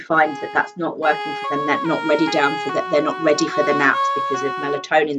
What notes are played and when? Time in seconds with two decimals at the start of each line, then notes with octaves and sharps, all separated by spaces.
0.20 G#4
1.03 G#4
1.44 C#5
1.86 A#4
2.27 G#4
2.69 F#4
3.51 F#4
3.93 C#5
4.34 F#4